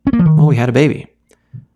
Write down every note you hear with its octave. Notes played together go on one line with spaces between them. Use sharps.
C#4
A#3
F3
D#3